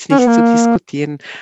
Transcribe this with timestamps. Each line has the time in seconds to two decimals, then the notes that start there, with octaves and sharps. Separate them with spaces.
0.11 C#4
0.19 B3
0.27 A#3